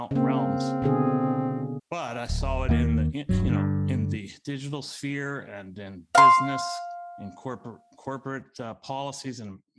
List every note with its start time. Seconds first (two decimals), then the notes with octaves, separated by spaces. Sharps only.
0.11 C#3 A#3 C4
0.82 B2 D3 G#4
2.29 D1
2.69 D#2 D#3 A#3
3.29 D#1 G2 F#3
3.47 G2 D3
6.15 F5 C6